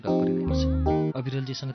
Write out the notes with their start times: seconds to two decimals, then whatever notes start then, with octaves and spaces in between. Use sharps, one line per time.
0.07 F3 C4 D#4 G4
0.47 D#2 D#3 C4
0.86 D#3 A#3 D#4 G4